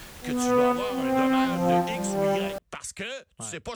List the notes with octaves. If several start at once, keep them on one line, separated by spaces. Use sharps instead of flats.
B3
C4
F3
G3